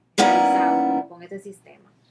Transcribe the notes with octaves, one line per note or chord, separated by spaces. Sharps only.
G3 A#3 B3 C#4 D#4 E4